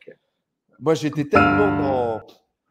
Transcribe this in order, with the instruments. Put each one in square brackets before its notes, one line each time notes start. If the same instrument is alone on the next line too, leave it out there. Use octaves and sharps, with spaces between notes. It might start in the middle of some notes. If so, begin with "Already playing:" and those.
[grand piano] D2 G2 F5 E6 F6 D#7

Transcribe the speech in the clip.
Moi, j'étais tellement dans,